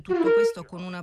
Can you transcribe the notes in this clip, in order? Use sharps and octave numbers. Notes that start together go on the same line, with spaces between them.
F#4
F4
E4
A#4